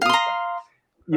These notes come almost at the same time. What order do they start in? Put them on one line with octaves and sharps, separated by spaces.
F5 D#6 C6 A#5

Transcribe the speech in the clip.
gustan. Y